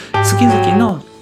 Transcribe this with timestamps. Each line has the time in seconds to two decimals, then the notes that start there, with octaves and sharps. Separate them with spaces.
0.14 G#2 G4 G5
0.48 F#3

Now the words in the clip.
月々の